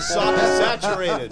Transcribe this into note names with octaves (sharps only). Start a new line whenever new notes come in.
C#4 F#4
D#4
C#4